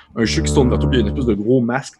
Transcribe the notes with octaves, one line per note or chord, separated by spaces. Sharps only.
D2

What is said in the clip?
un qui se tourne vers toi, puis il y a une espèce de gros masque